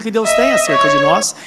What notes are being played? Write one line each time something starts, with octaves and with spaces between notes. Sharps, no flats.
D#5 E5
C#5